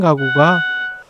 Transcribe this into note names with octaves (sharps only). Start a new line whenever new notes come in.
F#5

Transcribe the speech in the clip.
가구가